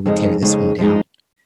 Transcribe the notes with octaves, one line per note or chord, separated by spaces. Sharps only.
F2 C#3 G#3 D#4
F2 C#3 G#3 D#4
F3 G#3 D#4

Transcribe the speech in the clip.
we tear this one down.